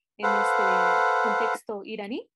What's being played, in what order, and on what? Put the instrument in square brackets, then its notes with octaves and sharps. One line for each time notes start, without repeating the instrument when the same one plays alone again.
[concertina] A4 B4 C5 F5 F#5